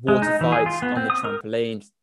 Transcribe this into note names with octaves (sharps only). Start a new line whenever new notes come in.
G#3
D#4
E3
G#4
F4
B3
C4
D#6
A#4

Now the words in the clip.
Water fights on the trampoline.